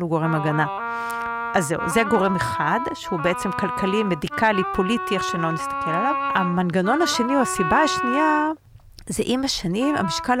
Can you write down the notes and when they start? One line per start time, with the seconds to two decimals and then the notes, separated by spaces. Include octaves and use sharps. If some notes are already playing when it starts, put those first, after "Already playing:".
0.23 A#3
0.37 G3
0.51 A#3
0.64 G3
0.79 A#3
1.77 A#3
1.92 C#4
2.06 D4
2.20 E4
3.04 E4
3.18 C#4
3.32 B3
4.31 D4
4.53 F#4
4.63 G4
4.74 F#4
4.95 F#4
5.16 F#4
5.37 F#4
5.58 C#4
6.85 D4
6.99 D4
7.13 E4
7.27 E4
7.41 F#4
7.56 F#4
9.81 F#4
10.02 E4